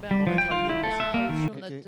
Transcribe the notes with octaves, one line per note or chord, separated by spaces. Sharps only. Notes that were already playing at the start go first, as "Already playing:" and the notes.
G3
F3
G5
F4
E4
A4
E5
A#3
D#3